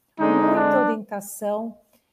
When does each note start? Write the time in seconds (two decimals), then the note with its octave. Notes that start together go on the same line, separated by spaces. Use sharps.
0.18 D3 G#3 C4 D#4
0.54 D4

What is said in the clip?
muita orientação